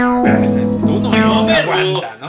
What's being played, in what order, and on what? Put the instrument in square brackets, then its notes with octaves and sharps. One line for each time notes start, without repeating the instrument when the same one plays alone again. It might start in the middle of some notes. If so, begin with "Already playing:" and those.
Already playing: [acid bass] B3
[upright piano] G#2 E3 A3 C#4 E4
G#2 E3 B3 E4
[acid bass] A3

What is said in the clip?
Tú no eres, No me aguanta, ¿no?